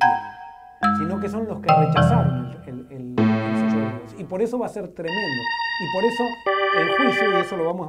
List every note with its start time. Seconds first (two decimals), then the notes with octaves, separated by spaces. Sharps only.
0.01 F#5 G5 A#5 B5 G6 G#6
0.81 F#2 G#3 E6
1.68 C3 D#3 E3 D#5 G5
1.96 F2 C3 E3 F3 G3
3.18 A2
5.08 A#5
6.46 G4 D5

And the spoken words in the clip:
tienen, sino que son los que rechazaron el, sello de Dios. Y por eso va a ser tremendo. Y por eso el juicio, y eso lo vamos